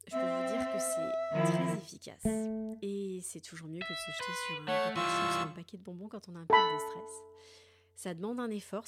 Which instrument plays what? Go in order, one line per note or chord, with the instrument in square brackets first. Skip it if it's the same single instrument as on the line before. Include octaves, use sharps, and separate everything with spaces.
[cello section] C4 [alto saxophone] E5
[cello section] D#3 F3 E4
[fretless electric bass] A3
[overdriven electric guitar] E5
[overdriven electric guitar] B4 [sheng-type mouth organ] C6
[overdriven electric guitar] A3 [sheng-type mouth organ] C#5 F#5
[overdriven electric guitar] E3 G3 [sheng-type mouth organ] F4 C#6 E6
[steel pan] A4 B5